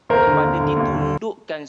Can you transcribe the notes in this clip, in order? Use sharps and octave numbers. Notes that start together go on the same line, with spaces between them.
D#2 A#4 C5
D3
D#2
D3
D#2
D3